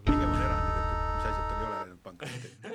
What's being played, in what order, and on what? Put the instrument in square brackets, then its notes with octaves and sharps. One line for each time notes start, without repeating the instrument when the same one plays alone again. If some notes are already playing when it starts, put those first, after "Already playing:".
[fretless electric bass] D1 G1 D4 [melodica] D#4 A4 A#5